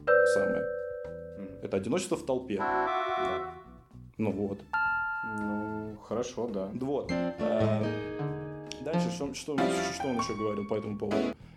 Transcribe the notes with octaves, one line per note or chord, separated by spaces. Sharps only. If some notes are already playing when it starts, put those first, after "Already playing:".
B4 C5 D5 E6 G6
C4 D4 E4 F#4 E6
F4 E5 D6
A5 F6
F3 C4 D4 C7
A3 D4 F4
A2 G#3 D#5
A#3 D#4 G#4
D3
F3
F3 G3 C#4 E4 F4
G5
C#6
G#3 A3 B3 C#4 E4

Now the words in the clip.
самое. Мгм. Это одиночество в толпе. Да. Ну вот. Ну, хорошо, да. Вот. А, Дальше, что, что, что он еще говорил по этому поводу?